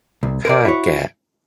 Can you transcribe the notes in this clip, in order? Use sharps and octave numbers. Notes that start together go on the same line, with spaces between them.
C2
A#4 B4 D5
E4 F#4 C#5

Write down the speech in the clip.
ฆ่าแกะ